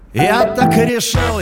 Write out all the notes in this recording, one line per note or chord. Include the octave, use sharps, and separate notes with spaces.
G3 F#5
E5
E3 G5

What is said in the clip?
Я так и решил